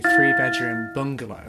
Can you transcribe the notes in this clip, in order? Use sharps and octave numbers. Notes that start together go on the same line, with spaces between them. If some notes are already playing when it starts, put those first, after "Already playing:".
E4 F5 F6 A6